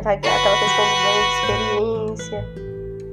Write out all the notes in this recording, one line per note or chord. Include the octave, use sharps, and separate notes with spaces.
F#4 B4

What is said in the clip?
Vai aquela questão do ganho de experiência.